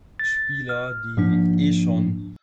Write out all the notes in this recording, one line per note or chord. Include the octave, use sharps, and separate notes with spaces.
A6
F6
G#2 F3 A#3 D4